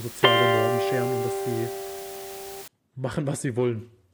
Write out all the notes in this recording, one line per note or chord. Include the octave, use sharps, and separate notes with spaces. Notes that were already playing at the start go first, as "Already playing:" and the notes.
G4 D5 F5 C6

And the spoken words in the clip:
soziale Normen scheren und dass die machen, was sie wollen.